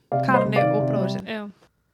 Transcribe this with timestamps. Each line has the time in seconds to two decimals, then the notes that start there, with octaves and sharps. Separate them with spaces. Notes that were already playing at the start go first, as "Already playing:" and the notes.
0.12 C3 D5 F5
0.28 G3
0.34 C5 D#5
0.45 C3
0.56 D5 F5
0.62 D#3
0.80 C3
0.96 G3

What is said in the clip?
Karni og bróður sinn Já.